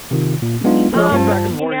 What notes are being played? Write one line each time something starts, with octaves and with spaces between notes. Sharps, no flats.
C3 D#3 F4
A#2
F#3 G#3 B3 D4 D#4 F4
F3 F4 G#4 C#5 D#5
G2 G3 F4 C5 A5